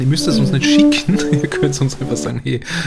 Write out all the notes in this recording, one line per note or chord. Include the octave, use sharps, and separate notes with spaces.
F#2 E3 D4
D4
F#2 D3
F#4
D2 F#4